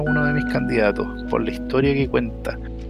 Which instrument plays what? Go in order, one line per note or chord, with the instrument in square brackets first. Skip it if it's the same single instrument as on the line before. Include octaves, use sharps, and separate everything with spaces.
[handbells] B3 F#6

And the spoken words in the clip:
uno de mis candidatos por la historia que cuenta.